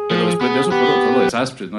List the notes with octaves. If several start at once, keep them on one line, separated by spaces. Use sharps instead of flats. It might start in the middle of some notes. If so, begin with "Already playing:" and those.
Already playing: G#4
F3
B3
G#4
B3 G4